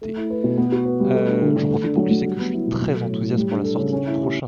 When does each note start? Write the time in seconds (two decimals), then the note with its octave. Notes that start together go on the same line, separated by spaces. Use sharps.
0.02 A3
0.17 E4
0.30 B4
0.44 B2
0.58 B3
0.72 F#4
0.85 B4
1.00 G3
1.14 A3
1.27 D4
1.42 D3
1.56 D3
1.69 A3
1.83 D4
1.97 F#3
2.11 F#3
2.25 G3
2.39 B3
2.53 E4
2.67 B2
2.81 F#3
2.94 A3
3.09 A2
3.22 A2
3.37 G3
3.50 D4
3.64 A4
3.78 C#3
3.93 C#4
4.07 E4
4.21 G4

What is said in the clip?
dés. Euh, J'en profite pour glisser que je suis très enthousiaste pour la sortie du prochain